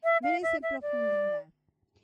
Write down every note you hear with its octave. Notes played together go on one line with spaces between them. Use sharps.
E5
F5
E5
E5
D5